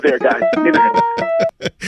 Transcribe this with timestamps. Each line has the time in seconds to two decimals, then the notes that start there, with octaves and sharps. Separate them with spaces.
0.20 G#4
0.42 E5
0.56 D#4
0.77 A#4
0.94 A#4
1.21 E5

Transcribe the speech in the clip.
there, guys. Neither here nor there.